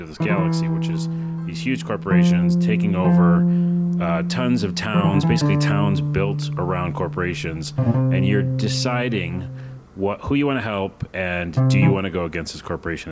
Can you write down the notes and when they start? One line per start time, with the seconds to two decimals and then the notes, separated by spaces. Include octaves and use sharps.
0.20 E3
0.30 F3
0.37 E3
2.11 F3
3.05 F3
4.94 F3
5.04 E3
5.14 D3
5.23 E3
5.41 D3
7.78 C3
7.86 A#2
7.94 C3
11.57 C3
11.82 E3